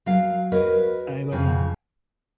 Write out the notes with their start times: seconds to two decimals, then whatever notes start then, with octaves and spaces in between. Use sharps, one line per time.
0.06 F#3 F5
0.52 F#4 A#4 B4 C#5 D#5
1.31 F2 C#3 F3